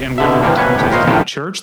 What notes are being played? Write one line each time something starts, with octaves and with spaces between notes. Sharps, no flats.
B2 D3 E5
C3 E3 G3 A#3
B4 C#5 F#5 G#5
E2 A2 G4
A#4 C5 C#5 D#5 F5
A#1 A2 D#3 G4 A4 E5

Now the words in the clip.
And weirdly, that time and place is not church.